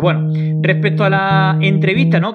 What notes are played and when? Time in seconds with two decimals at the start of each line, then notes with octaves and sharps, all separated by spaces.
0.02 D#3
1.31 D#3
1.96 E3